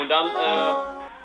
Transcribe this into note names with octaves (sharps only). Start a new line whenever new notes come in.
G#4
F#4
G#3
C#4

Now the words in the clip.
Und dann, äh,